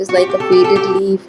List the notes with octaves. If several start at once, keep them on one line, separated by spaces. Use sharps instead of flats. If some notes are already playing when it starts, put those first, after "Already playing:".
F#4
G4
G4
A4
G4
A4
G4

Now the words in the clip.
is like a faded leaf.